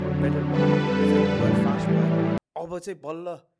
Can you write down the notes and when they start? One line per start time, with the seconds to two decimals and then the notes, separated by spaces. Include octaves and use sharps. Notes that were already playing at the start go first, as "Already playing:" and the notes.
Already playing: F2 D3 F#3
0.50 F2 D3 G3 A4 B4
0.92 A4 B4
1.34 A2 E3 G3